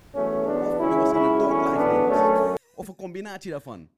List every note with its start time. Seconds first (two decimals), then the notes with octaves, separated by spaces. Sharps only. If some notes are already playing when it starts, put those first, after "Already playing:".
0.14 E2 B2 F#3 A3 C#4
0.47 B3 D4
0.79 C#2 C#3 F#3 C#4 E4
1.11 C#4 E4
1.43 E2 D3 F#3 C#4 E4
1.76 B3 D4
2.08 F#2 D3 F#3 A3 C#4